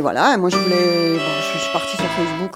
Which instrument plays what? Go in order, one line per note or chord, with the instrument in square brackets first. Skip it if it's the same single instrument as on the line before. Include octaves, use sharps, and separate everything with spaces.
[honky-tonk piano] G3 D6 [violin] D7
[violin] C#4 E5
[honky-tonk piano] A1 [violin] E4